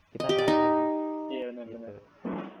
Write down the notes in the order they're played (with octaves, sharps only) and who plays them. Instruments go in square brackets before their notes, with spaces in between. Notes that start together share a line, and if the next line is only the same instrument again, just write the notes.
[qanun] D#5
G4
D5
D#4